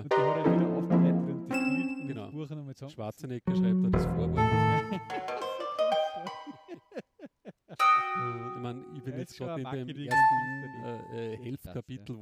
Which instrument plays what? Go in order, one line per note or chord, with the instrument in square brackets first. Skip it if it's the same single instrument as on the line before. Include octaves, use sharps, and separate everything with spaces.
[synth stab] G4 B4 D5 D#5 A#5 C6
F3 B3 C#4 D#4 E4 A4
F3 G#3 A#3 C4 E4
C4 C#4 E7
[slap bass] F#3
E1 B2
[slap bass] A2 [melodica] A4
[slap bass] A2 D#3
[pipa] F#3
B2
C5
D5
D#5
G5
B5
[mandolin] F#4 G5 D#6 E6
A5